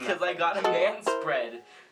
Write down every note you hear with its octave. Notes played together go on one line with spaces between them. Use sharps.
G#3 F#4 A4
E4 A#4 C5